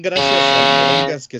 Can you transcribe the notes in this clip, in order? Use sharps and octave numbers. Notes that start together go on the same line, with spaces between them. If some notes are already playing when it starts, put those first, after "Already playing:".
E2 C#3 F#4